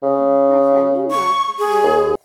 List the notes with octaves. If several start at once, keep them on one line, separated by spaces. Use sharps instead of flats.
C#3
C#6
G#4
D#2